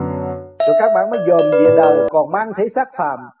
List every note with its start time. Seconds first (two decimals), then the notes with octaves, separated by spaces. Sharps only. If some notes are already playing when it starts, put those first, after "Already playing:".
Already playing: F#2 D3 B3 D4 F#4 F#5
0.60 E5
1.13 D5
1.39 D5
1.52 B4
1.65 A2 A3 E4 B4
1.83 D5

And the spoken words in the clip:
Rồi các bạn mới dòm về đời, còn mang thể xác phàm.